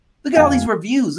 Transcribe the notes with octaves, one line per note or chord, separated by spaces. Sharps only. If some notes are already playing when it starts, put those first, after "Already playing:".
F2 D3 F3 F5 G#5